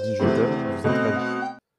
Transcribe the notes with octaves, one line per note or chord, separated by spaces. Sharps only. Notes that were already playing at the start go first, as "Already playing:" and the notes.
Already playing: C5
E2 C3 E3 A3 C4
B2 A3 C4 D#5
F#5
G5